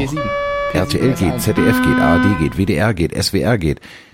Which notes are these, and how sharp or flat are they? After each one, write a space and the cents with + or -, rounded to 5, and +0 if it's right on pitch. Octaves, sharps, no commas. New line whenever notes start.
D5 -45
E3 +45
B3 +40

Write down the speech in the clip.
P7. RTL geht, S1. ZDF geht, ARD geht, WDR geht, SWR geht.